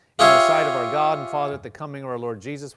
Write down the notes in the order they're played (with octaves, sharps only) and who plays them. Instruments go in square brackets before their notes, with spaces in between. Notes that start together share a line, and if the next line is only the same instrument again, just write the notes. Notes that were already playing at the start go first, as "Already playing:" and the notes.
[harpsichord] F4 G4 G#4 C#5 E5 F5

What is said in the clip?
in the sight of our God and Father at the coming of our Lord Jesus